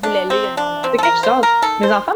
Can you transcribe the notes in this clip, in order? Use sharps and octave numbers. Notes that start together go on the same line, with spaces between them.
C3 D4
C4
C3
D4
C3 C4
A4
A#4
A#3 C5
A#4
D#3 A4
C5